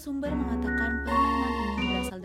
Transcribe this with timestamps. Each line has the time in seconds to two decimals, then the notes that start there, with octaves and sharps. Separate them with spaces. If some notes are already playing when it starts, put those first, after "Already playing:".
0.25 C#2 F#3 B3
0.67 F#6 A#6
1.07 A#3 C#5 A5 A#5 C6 C#6 A#6
1.78 F#3 G#3 B3 D7 F7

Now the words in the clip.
sumber mengatakan permainan ini berasal